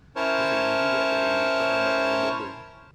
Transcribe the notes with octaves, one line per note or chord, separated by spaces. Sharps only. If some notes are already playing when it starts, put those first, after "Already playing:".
C#4 E4 A#4 C5 C#5 A5